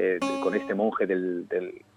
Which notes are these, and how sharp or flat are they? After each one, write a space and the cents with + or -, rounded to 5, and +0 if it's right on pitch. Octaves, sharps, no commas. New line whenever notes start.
C#4 -20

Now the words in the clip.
con este monje del